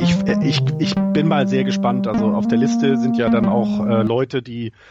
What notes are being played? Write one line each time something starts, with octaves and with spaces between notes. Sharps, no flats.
F3
G3
G#3
D#3
C3
D#3
G3
G3
A#3
G#3
A#3
A#3
G#3
G3
G#3